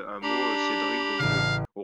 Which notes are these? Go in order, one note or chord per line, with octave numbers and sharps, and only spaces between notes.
D4 G4 A#5 B5 C7
A1 C#3 F5